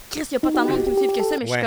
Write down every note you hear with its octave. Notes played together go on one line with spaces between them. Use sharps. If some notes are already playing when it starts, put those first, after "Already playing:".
D#4
F#4
G4
G4
G4
G4
G4
A4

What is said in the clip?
Chris, il y a pas tant de monde qui me suivent que ça, mais Ouais.